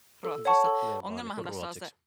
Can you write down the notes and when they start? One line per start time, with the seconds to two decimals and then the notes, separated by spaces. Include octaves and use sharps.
0.25 A4
0.45 C#5 F#5 A5 C#6
0.67 A4